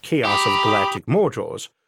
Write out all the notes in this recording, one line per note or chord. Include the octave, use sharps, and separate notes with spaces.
G4 A#5 B5 D#6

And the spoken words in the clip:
chaos of galactic mergers,